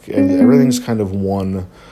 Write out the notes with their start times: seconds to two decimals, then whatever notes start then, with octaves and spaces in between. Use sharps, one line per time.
0.17 C#4
0.29 C#4
0.41 B3